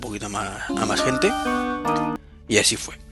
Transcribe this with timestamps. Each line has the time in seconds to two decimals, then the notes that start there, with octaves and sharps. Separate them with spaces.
0.69 G3 C#4 F4
0.98 D4 D#5 F6
1.29 G5
1.45 B3 C#6 G6
1.85 D#3 A#3 D4 A5 D#6